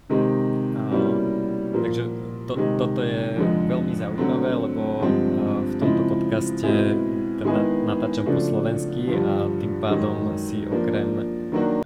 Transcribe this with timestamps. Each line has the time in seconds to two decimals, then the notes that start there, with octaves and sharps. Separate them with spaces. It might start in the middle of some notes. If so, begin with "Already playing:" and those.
0.09 C3 D#3 G#3 C4
0.91 B2 G3 A#3 C#4 E4
1.73 A#2 F3 A#3
2.55 C3 D#3 G#3
3.36 F2 D3 F3 G#3
4.18 D3 F#3 A3 C4
5.00 G2 D3 F3 G#3 C4
5.81 C#3 F3 G#3 C4 E4
6.63 B2 G#3 C4 E4 G#4
7.44 D#3 G#3 B3 E4 G#4
8.26 C#3 F3 A3 D4 F#4
9.08 G2 D3 F3
9.89 F#2 D#3 G#3
10.70 F3 A#3 D4
11.52 D#3 F#3 A#3 D4 F#4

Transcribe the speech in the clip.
a takže to, toto je veľmi zaujímavé, lebo v tomto podcaste ten natáčam po slovensky a tým pádom si okrem